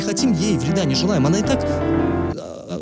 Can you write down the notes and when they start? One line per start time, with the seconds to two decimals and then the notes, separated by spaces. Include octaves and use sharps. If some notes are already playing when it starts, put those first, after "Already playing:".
Already playing: G3 E4
0.18 E2
0.43 E3
0.68 G3
0.93 E2
1.19 E3
1.43 F1 D4
1.62 D4
1.69 D3
1.81 E4
1.94 F2
1.99 F4